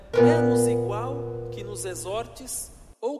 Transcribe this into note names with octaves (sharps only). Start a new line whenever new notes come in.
A#2 B3 A#4